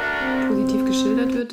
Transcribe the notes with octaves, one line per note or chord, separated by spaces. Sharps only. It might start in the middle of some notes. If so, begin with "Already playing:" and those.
Already playing: A3 D4 F#4 A#4
C4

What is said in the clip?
positiv ja. geschildert wird.